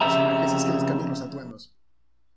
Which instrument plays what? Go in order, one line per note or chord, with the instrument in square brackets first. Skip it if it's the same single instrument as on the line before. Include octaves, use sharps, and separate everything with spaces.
[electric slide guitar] F2 C#3 G4 E5 A#5